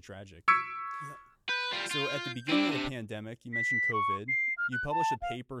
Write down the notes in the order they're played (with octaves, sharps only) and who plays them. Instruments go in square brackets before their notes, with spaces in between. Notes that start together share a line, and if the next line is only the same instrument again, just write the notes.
[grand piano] C#6 E6 G#6 B6 C#7 D7
[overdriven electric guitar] B4 [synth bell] G6
[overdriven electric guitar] G3 F4
F4
[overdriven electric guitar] C4 E4 [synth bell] D4 D#7
[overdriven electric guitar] C3
[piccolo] B6
C#6
C7
F6
F#6
A5
F5